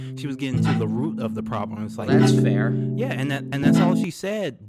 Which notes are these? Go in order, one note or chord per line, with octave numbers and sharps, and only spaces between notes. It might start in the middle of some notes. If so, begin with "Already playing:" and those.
Already playing: C3
A2 E3 A3
C3 F#3 A3 D4 G4
E3 A3 C4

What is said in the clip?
she was getting to the root of the problem. It's like That's is- fair. yeah, and that and that's all she said.